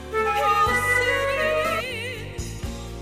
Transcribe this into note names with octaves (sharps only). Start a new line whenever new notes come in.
A4
G#5
D#6
B4
C#5
D#5
E5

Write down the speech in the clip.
y así vivir.